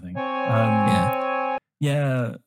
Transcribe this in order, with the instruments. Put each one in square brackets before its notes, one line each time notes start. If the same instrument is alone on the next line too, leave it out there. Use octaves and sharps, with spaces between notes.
[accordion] C4 C#5 G#5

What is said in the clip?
think. Um, Yeah. yeah.